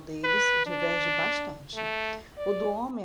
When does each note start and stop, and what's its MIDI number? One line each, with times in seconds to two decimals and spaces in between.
0.24 0.66 71
0.66 1.63 62
1.75 2.16 57
2.37 2.74 74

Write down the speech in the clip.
deles diverge bastante. O do homem